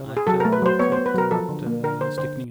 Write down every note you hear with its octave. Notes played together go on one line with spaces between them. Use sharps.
G#4
F#3 A4
A#4
A3
B4
F#3 C5
B3 C#5
C5
B3
B4
F#3 A#4
F3 A4
D3
A#3
D3 A#4
D3 C5
D3 C5